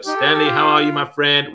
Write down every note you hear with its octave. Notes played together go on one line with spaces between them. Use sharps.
D#4 G4
A4
A#4
A4
F4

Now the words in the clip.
Stanley, how are you, my friend?